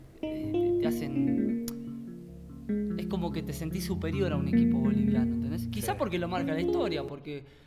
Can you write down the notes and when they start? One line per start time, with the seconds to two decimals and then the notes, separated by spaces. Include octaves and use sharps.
0.23 G#1 D#4
0.43 G#2
0.54 F4
0.65 G#1
0.84 G#1 A#3
1.05 G#2
1.15 C#4
1.26 G#1 A#3
1.38 G#3
1.46 C#3 A#3
1.67 C#3
1.87 C#3
2.07 F3
2.28 C#2
2.49 C#3
2.69 C#2 G#3
2.90 F3
3.11 C#2
3.31 C#3
3.51 C#2
3.71 F3
3.91 F2
4.13 C#3
4.33 F3
4.53 F3 A#3
4.74 F2
4.85 G#3
4.94 F2
5.08 G#3
5.15 A#1 A#3
5.36 A#2
5.56 A#1
5.76 A#1
5.96 A#1
6.17 A#2
6.38 F3 C#4
6.59 D#2 F4
6.68 G#4
6.79 D#2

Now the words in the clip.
eh, te, hacen. Es como que te sentís superior a un equipo boliviano, ¿entendés? Quizás Sí. porque lo marca la historia, porque